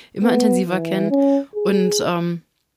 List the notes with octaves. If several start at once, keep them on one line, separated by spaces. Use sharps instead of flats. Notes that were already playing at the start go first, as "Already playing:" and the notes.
B3
E3
C#4
G#4